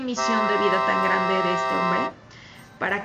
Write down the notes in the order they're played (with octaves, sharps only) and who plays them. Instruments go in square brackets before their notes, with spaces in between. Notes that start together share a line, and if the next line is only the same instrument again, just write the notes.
[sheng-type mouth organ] G4 C5 E5 A#5 C6 E6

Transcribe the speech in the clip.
misión de vida tan grande de este hombre, para